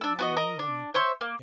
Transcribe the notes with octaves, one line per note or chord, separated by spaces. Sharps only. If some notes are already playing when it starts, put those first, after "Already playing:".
D4 E6
B3 F#4 D#5
A#4 D#5 A#5
D4
C5 C#5 E5 C6
A#3